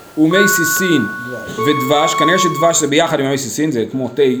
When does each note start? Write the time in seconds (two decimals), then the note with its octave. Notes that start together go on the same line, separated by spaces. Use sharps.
0.31 C#6 F#6
1.58 A4 C#6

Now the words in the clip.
ומי סיסין ודבש, כנראה שדבש זה ביחד עם המי סיסין, זה כמו תה,